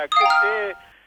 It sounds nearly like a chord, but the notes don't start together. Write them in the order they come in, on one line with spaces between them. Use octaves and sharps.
D#6 F5 G5 A#5 F6